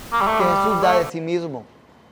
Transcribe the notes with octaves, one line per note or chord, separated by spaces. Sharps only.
A#3
G3
A3
G3
G3
A3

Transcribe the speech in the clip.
que Jesús da de sí mismo.